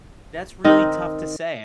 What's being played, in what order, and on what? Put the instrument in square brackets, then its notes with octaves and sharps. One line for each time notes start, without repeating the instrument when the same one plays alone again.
[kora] D#3 C4 D#4 D#5